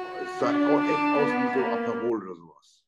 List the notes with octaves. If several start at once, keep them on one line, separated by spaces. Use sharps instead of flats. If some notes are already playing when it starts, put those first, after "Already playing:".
Already playing: F#4
D4
D4
B3
A#3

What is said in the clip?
es sah auch echt aus wie so Aperol oder sowas.